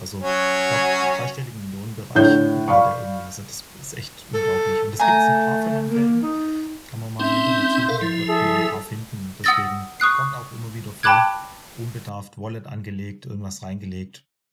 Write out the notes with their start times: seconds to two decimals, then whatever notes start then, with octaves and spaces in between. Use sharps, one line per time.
0.22 F#3 C#4
2.15 A2 D3 C#5 G6
2.68 D5 F5 B5 C#6
4.34 A4
5.00 A3 G#5 A#5
5.90 A#3
6.23 D#4
7.19 C4 C#4 D#4 E5 C6 G6
7.88 A4 A#4 F5
8.01 F3 E4
8.26 G#4 A4 E5
9.44 F#5 D#6 E6 A6 A#6
10.00 C#6 D#6 F#6 C7
11.03 G5 A5 B5 D6 F#6 G#6